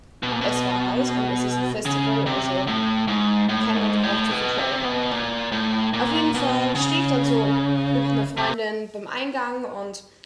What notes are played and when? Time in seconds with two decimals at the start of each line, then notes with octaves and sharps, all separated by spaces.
0.23 B2
0.32 A#2
0.41 B2
1.85 C#3
2.26 C3
2.67 A2
3.08 G#2
3.49 A2
3.76 G#2
4.03 A2
4.31 B2
4.58 C3
4.84 B2
5.12 A#2
5.52 A2
5.93 A#2
6.34 B2
6.75 C#3
8.37 C3